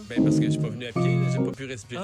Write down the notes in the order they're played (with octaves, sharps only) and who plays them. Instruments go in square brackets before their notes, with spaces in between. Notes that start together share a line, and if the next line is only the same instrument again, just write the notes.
[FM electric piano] D3 D#3 F#3 A3 C4 D#4
C3 F3 F4 D#5 D6 C#7
F#3 C4 A#4